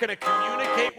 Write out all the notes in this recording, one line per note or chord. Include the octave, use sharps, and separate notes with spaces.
C3 D#3 G#3
C3 D#3 G#3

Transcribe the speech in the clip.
going to communicate